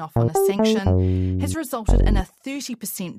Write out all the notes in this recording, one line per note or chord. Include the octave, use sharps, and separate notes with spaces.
A#2
G4
A3
F#2
F#1